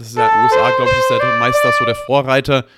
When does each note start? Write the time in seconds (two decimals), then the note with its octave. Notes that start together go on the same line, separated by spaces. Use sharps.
0.18 A4
0.52 C5
0.86 C5
1.20 D5
1.55 D5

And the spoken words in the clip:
Das ist ja USA, glaube ich, ist der Meister so der Vorreiter.